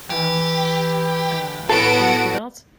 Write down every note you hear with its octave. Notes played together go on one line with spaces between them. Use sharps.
E3 G4
A2 B3 F#4 A4 F5 F#5 D7